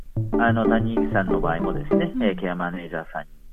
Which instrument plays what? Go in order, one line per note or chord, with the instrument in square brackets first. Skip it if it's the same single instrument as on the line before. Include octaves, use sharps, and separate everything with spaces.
[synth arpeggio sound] A2
A3 D4 G4
A2
A3 D4 G4
A2
A3 D4 G4
A2
A3 D4 G4
D3
G3 E4 G4
D3
G3 E4 G4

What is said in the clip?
あの谷口さんの場合もですね、うん、ケアマネージャーさん